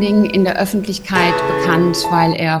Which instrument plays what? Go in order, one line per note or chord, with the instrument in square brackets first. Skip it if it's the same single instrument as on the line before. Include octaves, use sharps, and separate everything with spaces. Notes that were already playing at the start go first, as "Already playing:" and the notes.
Already playing: [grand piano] B4
[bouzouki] C#3 E3 A3 [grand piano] A5
[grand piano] A5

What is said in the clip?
Dingen in der Öffentlichkeit bekannt, weil er